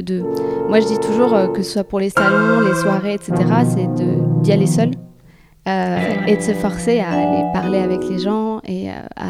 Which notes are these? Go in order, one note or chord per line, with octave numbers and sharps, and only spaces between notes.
F#2 A#2 C#3 F3 A4 A#4
E3 C5 F6
B2 D#3 F3
G2 F3 B4
D4 E5 F#5 G#5
E2 B3 D#4 F#4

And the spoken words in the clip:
de... Moi, je dis toujours euh, que ce soit pour les salons, les soirées, etc., c'est d'y aller seul. Euh, et de se forcer à aller parler avec les gens et